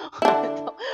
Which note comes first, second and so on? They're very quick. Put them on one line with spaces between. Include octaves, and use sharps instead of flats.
E4 D4 D3